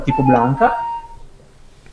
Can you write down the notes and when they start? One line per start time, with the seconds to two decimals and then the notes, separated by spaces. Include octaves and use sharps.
0.09 A5
0.25 G#5
0.39 A#5
0.54 A#5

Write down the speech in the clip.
tipo blanca.